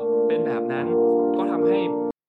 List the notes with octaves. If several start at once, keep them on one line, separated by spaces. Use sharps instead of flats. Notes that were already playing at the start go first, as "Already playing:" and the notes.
Already playing: A#2 A3 D4
F4
F4
G4
G2 D3 F3 A#3 F4
F4
A#4
A#2 F3 A#3 A4